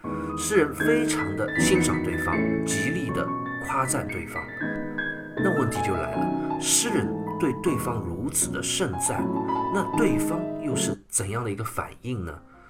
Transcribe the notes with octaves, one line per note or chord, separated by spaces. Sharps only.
E2 D#3 G#3 B3 C#6
D#6
E6
D#3 A3 D#4 G#6
B6
A6
E2 D#3 F#3 B3 B6
C#7
B6
A6
A2 E3 A3 C#4 C#7
A6
B2 F#3 C#4 C#6
C#6
A6
B6
B2 G#3 D#4 B6
C#7
B6
A6
D#3 G#3 B3 D#4 G#6
G#6
B2 A3 D#4 A6
E6
G#5
E5
D#3 F#3 C#4 G#5
A5
G#2 E3 A3 A5
B5
E2 B2 G#3 B3 C#6
B2 F#3 C#4
G#5
A5
A2 F#3 C#4 B5
A5
B5
A5
B5
D#3 G#3 D#4 A5
E5
C#3 F#3 A3